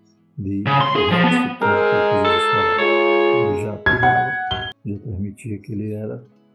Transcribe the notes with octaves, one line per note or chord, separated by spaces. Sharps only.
C#3
C6
G#4
F3
B3
G#3 C4 A#4
A4
G#3 F4 C#5
G#6
F#5
G7